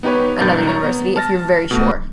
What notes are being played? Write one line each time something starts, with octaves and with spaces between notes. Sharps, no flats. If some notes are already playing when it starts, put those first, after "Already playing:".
B3 D#4 G4 B4 C#5
B1 G2 A#4 G6 A6
C#5 A#5
B3
A5 F6 A6 A#6
B2 A3 F#4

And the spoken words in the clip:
another university if you're very sure.